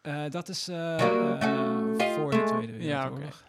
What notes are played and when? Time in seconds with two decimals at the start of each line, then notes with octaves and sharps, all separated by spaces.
0.99 F#3 G3 A#3
1.41 A3 C#4 F#4
1.99 F4 G4 D#5
2.32 G#3 A3